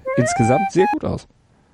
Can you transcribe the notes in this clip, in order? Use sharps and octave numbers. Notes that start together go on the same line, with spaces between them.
C5
C#5
D#5
F5
G5
G#5